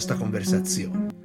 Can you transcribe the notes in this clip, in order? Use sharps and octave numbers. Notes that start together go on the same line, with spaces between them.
F#3
F#3
G#3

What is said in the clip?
sta conversazione.